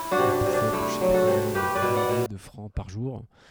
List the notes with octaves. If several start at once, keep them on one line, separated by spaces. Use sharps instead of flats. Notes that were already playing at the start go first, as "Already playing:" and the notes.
Already playing: E4
D4 F#4
C3
D4
C3
D4
A3 E4
F#3
F#4 A4
C3
A3 G4 B4
B4 D5
B2
D5 F#5
B2